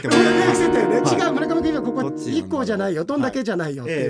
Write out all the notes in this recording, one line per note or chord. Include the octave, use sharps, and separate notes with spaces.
D3 D#3 A#3 D#4 F4 F#4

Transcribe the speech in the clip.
俺目伏せたよね、はい。違う村上君今ここどっちなんだ。ろう1校じゃないよどんだけじゃないよっていう。